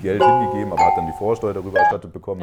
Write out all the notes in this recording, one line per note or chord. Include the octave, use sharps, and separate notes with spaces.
F#4 C5 G#5 B5
F#5 G5 A5
D5 G#5